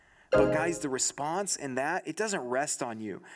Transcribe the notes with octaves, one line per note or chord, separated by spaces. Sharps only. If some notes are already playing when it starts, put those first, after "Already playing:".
A#1 C3 D#4 G#4 C5 F6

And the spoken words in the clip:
But, guys, the response in that, it doesn't rest on you.